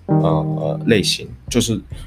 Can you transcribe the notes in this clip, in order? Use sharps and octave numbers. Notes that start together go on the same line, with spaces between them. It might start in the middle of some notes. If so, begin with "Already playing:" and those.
D#3 G3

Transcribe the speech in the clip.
呃呃类型，就是